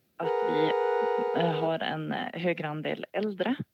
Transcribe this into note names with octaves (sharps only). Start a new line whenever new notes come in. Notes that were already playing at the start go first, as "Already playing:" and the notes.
G#4 A#4 B4 F#5 A#5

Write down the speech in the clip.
att vi har en eh, högre andel äldre